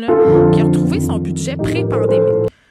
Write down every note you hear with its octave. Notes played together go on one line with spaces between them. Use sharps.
F4 A4
F2 D3 F3
F2 D#3
A2 F3 D#4 G4
G4 A#4
A4 C5
A4 C5
A2 F3